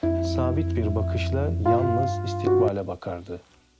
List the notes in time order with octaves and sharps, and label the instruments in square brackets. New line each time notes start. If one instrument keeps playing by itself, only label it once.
[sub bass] F2 [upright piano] E4
[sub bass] G2 [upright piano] F4
[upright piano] F#4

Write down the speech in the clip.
sabit bir bakışla yalnız istikbale bakardı.